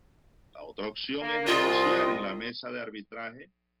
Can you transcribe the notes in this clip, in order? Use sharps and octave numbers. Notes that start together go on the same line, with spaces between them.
A#3
C2 F4 D#5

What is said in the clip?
La otra opción es negociar en la mesa de arbitraje